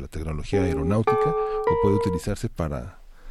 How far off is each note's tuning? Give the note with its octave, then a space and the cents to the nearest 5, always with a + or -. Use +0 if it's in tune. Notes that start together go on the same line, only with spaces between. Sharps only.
C#4 +0 G4 +45
A4 -40 G5 -20 D6 +0
A#4 +0 B5 +0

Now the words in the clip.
la tecnología aeronáutica o puede utilizarse para